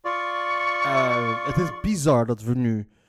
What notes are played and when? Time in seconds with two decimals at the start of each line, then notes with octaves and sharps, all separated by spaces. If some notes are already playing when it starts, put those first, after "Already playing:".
0.05 F4 D5 C#6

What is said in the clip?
Eh, het is bizar dat we nu